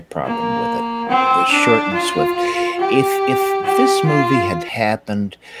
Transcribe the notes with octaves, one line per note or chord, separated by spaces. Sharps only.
A#3
C4
D4
F4
G4
G4
F4